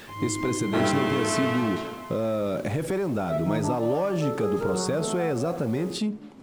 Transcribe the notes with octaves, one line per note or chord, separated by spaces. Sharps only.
G#2 C6
G2 A#2 F3 A3 E4
E5
D#3
D4
D5
A4
G#4
A#4
F#3
A3
F#5
C#5
G#4